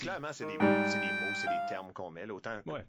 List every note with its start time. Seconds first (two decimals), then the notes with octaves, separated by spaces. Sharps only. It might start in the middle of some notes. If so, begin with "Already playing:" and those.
0.42 D#3
0.60 G#2 G3 G5
1.47 F5